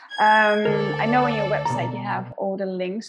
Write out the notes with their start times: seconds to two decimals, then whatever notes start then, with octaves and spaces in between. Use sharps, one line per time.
0.12 G#6
0.65 D2 A4 A#4 D5
1.65 B2 A#5